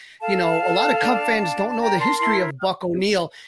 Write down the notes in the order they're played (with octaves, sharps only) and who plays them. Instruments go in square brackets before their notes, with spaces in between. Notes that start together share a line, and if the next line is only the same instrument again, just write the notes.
[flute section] A4 F5 A5
A4
D4
D4
A5
A#4 G5 A#5
A5 C6
E4 A5 C6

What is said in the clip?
you know, a lot of Cub fans don't know the history of Buck O'Neil